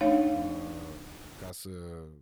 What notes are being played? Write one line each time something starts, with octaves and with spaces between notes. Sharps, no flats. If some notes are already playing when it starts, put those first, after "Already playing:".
A3 D4 D#4 C#5 F5